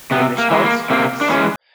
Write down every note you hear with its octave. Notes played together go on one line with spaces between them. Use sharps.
C3 B3
A#3
E3 G#3
A#3
C3 A#3 C4
D4
E3 G#3 B3 C#4